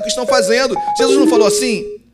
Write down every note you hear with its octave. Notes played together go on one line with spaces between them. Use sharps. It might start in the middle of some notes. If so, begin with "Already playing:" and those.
Already playing: D#5
C#5
G#5
G#5
A#4
G4
D#4
E4
G#4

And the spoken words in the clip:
o que estão fazendo. Jesus não falou assim,